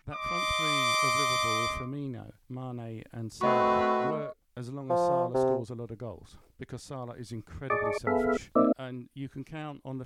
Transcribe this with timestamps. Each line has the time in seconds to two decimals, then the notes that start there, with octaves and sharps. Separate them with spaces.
0.14 D#5 C6 D6
3.41 A3 C4 F#4 B4 D#5 C#6
4.90 F3
5.34 C3
7.70 G#4 D5 D#5 A5 C#6 D6
8.07 B3 G#4 A4 E5 F5 B5
8.55 A#3 C4 D#4 D5 E5